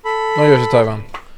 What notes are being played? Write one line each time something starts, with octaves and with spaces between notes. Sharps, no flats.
A4 B5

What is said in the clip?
De görs i Taiwan.